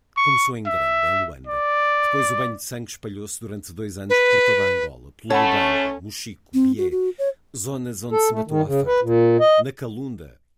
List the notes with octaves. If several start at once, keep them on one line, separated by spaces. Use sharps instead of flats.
C#6
E5
D5
B4
E3 G#3 A3 C#4 A4 C#5 F#5 B5
C4
F#4
F#4
C#5
A4
A3
D#3
C#3
B4
A#2
D#5